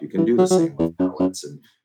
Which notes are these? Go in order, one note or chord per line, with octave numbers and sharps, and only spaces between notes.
E3
F#3
F#3
E3
E2
F#2
F#2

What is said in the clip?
You can do the same with pellets and